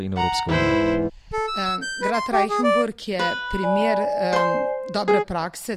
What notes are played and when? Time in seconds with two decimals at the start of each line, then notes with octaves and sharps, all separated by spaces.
0.16 F#5 A#5
0.48 E2 G#2 E4 C5
1.33 A4
1.47 E6
1.65 E6
1.82 G6
2.02 B4
2.14 C6
2.32 G4
2.50 G#4
2.63 D5
3.19 B4
3.63 D5 G#5
4.33 C5 C6
5.08 G#4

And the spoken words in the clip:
in Evropska unija? Grad Reichenburg je primer um, dobre prakse